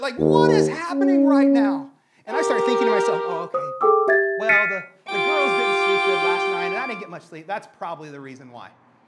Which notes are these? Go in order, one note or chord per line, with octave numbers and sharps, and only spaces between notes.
D#2
C#4
G4 A#4
C5 D#6
G#4 A4 G5 D6 E6
G4 E5 G#6 A6
F6 A6 B6 C#7 D#7
F4 G4 G5 D6